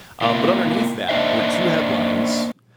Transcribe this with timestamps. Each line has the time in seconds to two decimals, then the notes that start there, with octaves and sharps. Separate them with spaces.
0.22 A#3 E4 F4
1.09 A#3 D4 D#4 C5 D#5 E5